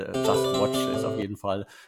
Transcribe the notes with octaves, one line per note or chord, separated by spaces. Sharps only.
C3 G4
A4
C3 B4
D5
C4 E5
C3 D5
A2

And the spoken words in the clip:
Just Watch ist auf jeden Fall